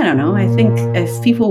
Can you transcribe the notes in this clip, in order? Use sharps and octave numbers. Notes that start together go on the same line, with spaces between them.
A#2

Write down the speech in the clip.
don't know i think if people